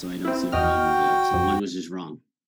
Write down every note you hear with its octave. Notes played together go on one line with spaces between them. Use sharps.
C4 E4
E2 F#4 D#5 G5 F6
F2